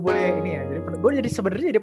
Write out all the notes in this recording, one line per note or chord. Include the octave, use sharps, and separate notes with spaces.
F#2 A#3 B3 C#4 D#4 F4 G#4